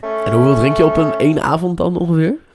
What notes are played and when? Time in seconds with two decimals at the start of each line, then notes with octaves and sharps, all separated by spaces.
0.03 A3 C#4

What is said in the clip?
En hoeveel drink je op een één avond dan ongeveer?